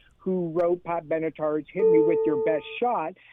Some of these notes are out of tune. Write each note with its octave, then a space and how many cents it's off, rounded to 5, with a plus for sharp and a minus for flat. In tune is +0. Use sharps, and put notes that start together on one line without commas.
A4 +15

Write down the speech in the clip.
who wrote Pat Benatar's Hit Me With Your Best Shot,